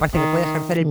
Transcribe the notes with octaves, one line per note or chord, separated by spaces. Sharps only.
D#3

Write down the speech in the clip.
parece que puede ejercer el Ujú.